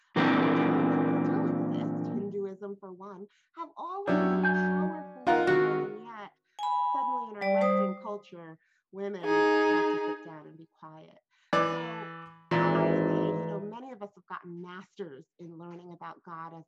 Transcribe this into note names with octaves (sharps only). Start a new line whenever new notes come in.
A#2 E3 A#3 C4 D4 G4
F#2 F#3 B3 C#4 D4 E4 G4
G#5 G6
F2 D#4 F4 A#4 F#5
D#3 C4 F#4
G#5 B5
G3 D5
G3 C5 D#6
D#4 G#4
E3 D5
G#1 A#2 E3